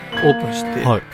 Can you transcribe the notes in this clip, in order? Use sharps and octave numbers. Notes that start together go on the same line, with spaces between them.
A#3 G#6 F#7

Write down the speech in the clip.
オープンして、はい。